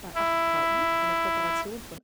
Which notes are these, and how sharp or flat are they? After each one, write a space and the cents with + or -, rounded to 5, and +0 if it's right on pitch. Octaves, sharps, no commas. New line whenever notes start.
E4 +10